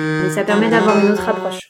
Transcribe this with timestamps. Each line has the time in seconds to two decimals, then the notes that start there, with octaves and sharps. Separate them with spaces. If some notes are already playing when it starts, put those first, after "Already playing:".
Already playing: D#3
0.49 F#3
0.60 E3
0.71 E3
0.79 F#3
0.88 G3
1.17 F#3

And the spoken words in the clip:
mais ça permet d'avoir une autre approche.